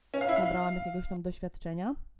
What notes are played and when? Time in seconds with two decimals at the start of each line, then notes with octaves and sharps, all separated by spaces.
0.14 C#4
0.21 F5
0.29 E4
0.36 F5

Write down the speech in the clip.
nabrałam jakiegoś tam doświadczenia,